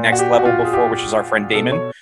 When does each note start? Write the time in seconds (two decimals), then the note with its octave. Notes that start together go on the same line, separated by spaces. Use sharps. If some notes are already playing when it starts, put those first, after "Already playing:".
Already playing: A#2
0.12 F#4
0.19 G4
0.38 F#4
0.45 F4
0.64 G#4
0.73 G4
1.54 B2 A4
1.72 C#5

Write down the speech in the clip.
Next Level before, which is our friend Damon,